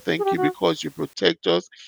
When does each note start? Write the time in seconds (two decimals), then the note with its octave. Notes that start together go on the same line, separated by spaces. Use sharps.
0.19 G#4
0.24 G4
0.37 F#4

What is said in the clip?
Thank you because you protect us.